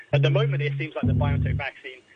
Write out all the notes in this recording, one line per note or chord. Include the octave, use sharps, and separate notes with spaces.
C#3
E1 D2 G#2 B3